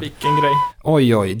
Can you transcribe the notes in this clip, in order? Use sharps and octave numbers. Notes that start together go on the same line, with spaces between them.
B5